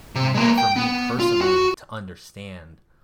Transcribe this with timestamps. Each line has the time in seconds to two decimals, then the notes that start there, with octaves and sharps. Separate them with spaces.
0.15 C3
0.34 G#3 A#3
0.58 G5
0.76 B3
1.19 F4
1.41 F#4